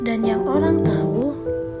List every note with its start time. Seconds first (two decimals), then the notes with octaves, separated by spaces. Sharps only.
0.23 F#3 G4
0.54 G2
0.84 D#3 G3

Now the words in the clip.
dan yang orang tahu